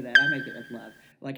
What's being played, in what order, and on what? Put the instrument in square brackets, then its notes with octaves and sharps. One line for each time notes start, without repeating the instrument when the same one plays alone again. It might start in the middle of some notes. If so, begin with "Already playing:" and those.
[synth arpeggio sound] G6